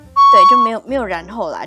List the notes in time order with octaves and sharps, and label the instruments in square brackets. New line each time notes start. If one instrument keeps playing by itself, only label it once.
[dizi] C#6